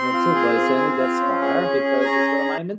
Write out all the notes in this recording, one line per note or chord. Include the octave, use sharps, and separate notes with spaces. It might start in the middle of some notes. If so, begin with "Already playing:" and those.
Already playing: C4 C6
F4
G#4
C4
C4
F4
C#4
G#4
C#4
G#4
G#5
C#4 A#5
G#4